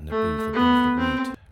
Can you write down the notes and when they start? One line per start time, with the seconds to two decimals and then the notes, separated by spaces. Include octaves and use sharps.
0.10 A3
0.53 B3
0.98 C4